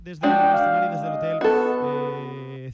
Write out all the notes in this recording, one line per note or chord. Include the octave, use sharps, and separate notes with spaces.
G#3 D4 F#4 G5
F5
D#5
B3 F#4 A4